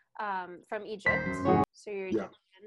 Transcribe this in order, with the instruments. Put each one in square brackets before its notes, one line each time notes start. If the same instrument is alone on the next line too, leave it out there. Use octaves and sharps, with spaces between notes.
[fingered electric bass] D#1 [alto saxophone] C5 [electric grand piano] B6
[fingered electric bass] F#2
[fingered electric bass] F2 G#2 C#3 [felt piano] E3 F#4 G#4 [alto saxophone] C#5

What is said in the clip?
um, from Egypt, so you're yeah.